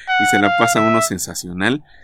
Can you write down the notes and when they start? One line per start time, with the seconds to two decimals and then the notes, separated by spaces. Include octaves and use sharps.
0.09 F#5
0.42 F5
0.75 E5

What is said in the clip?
y se la pasa uno sensacional.